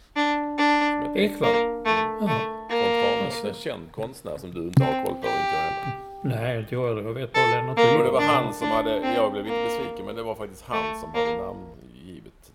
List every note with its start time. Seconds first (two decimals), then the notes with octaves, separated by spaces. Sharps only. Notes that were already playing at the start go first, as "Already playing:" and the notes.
0.16 D4
0.58 D4
1.43 A#3
1.85 A3
2.28 A3
2.70 A#3
4.81 C4
5.23 G4
7.35 A4
7.77 A#3
8.19 D4
8.62 D4
9.03 C4
9.46 A#3
10.73 A3
11.15 A#3